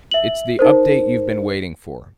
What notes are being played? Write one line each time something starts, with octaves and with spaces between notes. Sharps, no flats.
E5 F#7
D#4 A#4 C5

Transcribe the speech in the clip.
It's the update you've been waiting for.